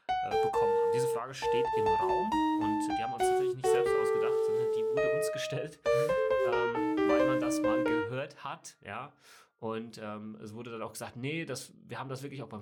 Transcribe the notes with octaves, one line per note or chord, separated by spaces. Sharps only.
F#5
A4 G5
A#4 A5
A#4 A5
A5
A4
A5
F#4
A5
D#4 A#5
A5
G5
F#4 F#5
F#4 A4
A#4
G4 A4
D#5
A#4 D5
C5
A4
C5
G4
F#4
A#4
D#4 A4
G4
D5
C5
D5
C5
A#4